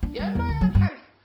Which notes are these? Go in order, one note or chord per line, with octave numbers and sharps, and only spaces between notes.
D4
G3
E2
D2
F#3
G2